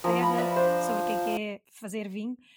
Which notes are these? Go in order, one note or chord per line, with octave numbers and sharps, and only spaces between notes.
F3 E4 A#4 A#5
B5
B4 D5 E5
D4 C5